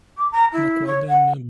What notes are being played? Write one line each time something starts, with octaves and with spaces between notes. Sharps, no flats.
D6
A#5
E4
C#5
F#5